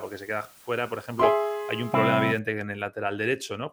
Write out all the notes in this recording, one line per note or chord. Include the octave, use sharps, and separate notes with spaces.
G#4 E5 C6
C2 C4 E4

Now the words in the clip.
porque se queda fuera, por ejemplo, hay un problema evidente en el lateral derecho, ¿no?